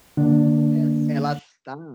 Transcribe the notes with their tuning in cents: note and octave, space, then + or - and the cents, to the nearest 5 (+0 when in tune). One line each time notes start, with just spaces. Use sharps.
D3 +35 A#3 +0 D4 +0